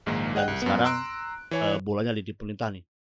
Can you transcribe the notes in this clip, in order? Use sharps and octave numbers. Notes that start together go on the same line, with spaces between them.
A#1 G#2 D#3 A#3
G#4 D#5 F#5 G5 F#6
C2
F#2 B3
A#5 C6 E6 F#6 D7
E3 C#5 G#5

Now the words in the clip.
dan sekarang eh, bolanya ada di pemerintah nih.